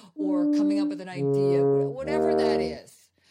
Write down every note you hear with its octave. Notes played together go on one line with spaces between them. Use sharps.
D4
C#3
D#2